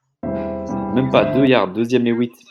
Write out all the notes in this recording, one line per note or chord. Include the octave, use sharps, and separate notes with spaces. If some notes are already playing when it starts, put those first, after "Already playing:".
E2 C3 G3 C5 E5
E2 C3 G3
D2 D3 A3 C5 E5